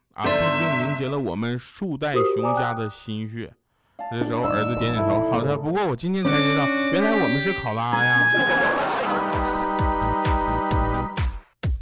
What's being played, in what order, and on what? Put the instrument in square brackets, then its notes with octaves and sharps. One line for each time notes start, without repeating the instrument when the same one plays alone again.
[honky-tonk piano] G1 C6 B6 [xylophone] A4 D5 [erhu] E5
[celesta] F#4 G4 A#4 C5 D#6
D5 G#5 A#5 D6 D#6
G5 D#6 F#6
[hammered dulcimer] F5 A5
[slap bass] D4
[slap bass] D#1 G2 D4 [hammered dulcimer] D#4 D5 [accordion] E6
[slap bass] E1 A#1 C#3
[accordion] E4 [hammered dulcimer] A4
[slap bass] G#2 D3 A#3
[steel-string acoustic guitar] C#4 D4 [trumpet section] F#4 D6
[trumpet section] G4
[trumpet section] G#5 [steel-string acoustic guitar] A#5
[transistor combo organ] G3 D#4 B4 [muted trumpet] A#5